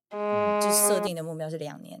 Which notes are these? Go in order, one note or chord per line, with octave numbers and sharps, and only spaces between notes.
G#3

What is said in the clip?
嗯，就设定的目标是两年。